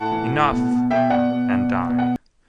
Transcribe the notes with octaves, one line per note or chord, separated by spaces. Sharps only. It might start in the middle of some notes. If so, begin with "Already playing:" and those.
Already playing: A2 F#5 A5
E3
A2
B2
B2
B2 E5 G5
B2 D5 F#5
B2
B2
B2
B2
F#5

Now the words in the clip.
enough! and die.